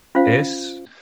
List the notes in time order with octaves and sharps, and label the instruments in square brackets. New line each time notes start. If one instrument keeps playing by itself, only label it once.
[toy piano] C#4 F4 C5 F5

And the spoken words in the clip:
es